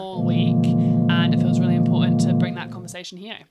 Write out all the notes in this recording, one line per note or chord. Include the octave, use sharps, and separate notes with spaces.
A#2 D3 E3 F3 G#3 A#3